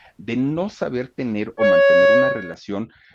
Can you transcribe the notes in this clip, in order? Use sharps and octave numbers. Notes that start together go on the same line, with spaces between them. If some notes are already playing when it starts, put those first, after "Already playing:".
C#5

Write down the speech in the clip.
de no saber tener o mantener una relación